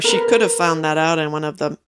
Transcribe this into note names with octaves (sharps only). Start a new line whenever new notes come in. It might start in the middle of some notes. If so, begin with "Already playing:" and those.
A#4 B4